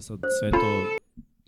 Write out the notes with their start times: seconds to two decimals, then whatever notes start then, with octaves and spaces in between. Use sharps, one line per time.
0.23 C5
0.53 C#4 F4 A4 B5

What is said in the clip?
Sad sve to